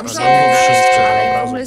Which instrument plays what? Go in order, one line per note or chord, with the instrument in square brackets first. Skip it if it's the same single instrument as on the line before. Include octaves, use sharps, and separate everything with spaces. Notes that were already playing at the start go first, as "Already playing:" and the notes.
[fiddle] F#4 C5